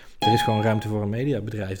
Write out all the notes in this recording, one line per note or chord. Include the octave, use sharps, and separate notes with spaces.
G#5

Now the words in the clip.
Er is gewoon ruimte voor een mediabedrijf.